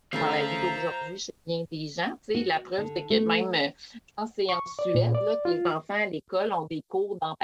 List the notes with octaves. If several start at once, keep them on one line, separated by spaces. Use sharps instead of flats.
D2 C#3 A4 C5 E5 F5 A#5
F#4
D3
A3
C#6
D5
A#2
D5
F4